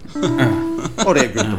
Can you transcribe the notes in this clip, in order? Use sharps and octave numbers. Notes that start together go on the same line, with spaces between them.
D4
E4
E4